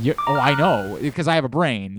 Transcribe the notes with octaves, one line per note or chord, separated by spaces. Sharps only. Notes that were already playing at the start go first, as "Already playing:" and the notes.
D6
A#5
F6
F#6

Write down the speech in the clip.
You- oh, I know because I have a brain.